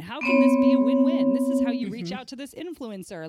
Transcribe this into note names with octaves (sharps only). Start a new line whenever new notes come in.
B3 C4 C#5